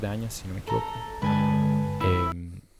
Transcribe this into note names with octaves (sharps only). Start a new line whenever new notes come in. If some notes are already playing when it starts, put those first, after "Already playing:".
A4 A#5
G2 D3 G#3 B4 G#5 A5
E4 E6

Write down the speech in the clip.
de años, si no me equivoco. Eh,